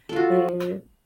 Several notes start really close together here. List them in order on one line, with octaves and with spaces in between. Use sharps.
A4 F4 F#4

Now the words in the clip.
E,